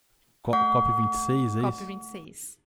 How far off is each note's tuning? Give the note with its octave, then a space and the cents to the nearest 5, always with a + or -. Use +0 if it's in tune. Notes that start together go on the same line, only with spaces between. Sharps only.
A3 +0 F#5 -10 C#6 +45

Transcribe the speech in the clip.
Co- COP26, é COP isso? 26.